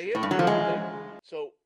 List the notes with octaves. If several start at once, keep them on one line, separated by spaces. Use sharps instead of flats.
A2
G2
F#3
F3
G#3